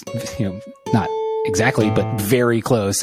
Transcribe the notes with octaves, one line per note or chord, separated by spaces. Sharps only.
C#5
A4
A2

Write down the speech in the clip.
you know not exactly, but very close.